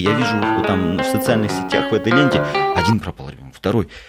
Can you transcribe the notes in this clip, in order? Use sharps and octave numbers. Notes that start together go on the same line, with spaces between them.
D3
A#3
A2
G#3
C4
G#1
F#2
C#4
F3
D2
G4
A#4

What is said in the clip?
Я вижу вот там в социальных сетях, в этой ленте, один пропал ребенок, второй.